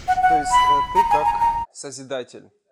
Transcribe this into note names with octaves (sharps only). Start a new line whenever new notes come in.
F#5
F#5
B5
A#5
G#5
A#5
A#5